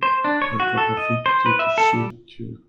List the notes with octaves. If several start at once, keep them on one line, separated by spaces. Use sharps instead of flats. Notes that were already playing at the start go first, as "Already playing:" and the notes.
C5
D4
C#5
F#4
A4
D#5
C5
B4
E5
A4
G3